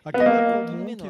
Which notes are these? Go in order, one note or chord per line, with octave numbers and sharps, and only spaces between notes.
B3
D#5
A#3